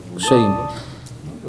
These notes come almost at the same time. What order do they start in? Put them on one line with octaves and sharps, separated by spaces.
A5 D#6 D5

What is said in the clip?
קשיים.